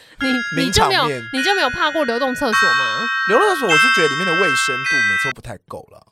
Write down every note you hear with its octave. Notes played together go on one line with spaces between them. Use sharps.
F6 G#6 C7 F7
F#6 A#6 D#7 F#7
C#6 E6 G6 A#6
E6 G6 C7 E7 G7
G6 B6 D#7